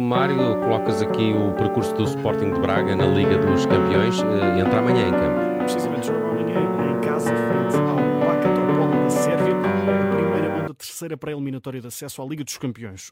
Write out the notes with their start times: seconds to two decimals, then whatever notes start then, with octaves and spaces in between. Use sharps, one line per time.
0.15 F#3
0.38 D4
0.62 G4
0.86 A3
1.10 F#3
1.33 D4
1.57 G4
1.81 A3
2.05 C#3
2.28 A3
2.52 C4
2.76 F#3
2.99 C#3
3.23 A3
3.47 C4
3.70 F#3
3.94 F#3
4.18 D4
4.42 F4
4.65 B3
4.89 F#3
5.13 D4
5.37 F4
5.60 B3
5.84 A#2
6.08 A3
6.32 A#2
6.56 F#3
6.79 A#2
7.03 A3
7.26 A#2
7.50 F#3
7.74 D3
7.98 B3
8.21 D4
8.45 F#3
8.69 D3
8.92 B3
9.16 D4
9.40 F#3
9.64 G2
9.88 G3
10.11 A#3
10.34 D#3